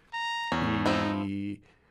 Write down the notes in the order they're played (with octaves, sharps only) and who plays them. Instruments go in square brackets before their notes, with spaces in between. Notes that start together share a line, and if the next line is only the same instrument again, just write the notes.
[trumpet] A#5
[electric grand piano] E2 [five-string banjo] C#4
[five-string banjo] F3 C4 E4 [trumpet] D#4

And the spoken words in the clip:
Y